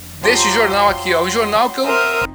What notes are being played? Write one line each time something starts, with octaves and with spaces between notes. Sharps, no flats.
F3 F#3 G4 A#5 C6
C6
A#4 C5 E5 A#5 C6 D#6 F6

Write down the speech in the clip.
deste jornal aqui, ó, um jornal que eu,